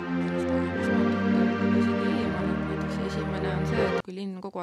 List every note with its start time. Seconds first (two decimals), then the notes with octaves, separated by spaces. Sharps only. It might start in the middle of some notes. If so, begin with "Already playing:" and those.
Already playing: F2 F3 C4
0.68 G2 G3 A#3 G4
2.17 D#2 D#3 G3
3.66 F2 F3 C4 G4 A#4